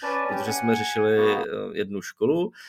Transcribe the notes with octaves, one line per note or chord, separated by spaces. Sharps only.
C#4 B4 D5 A5
C#4 G4
F#5 G#5
A#3 B3 D#4 F#4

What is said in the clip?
protože jsme řešili jednu školu,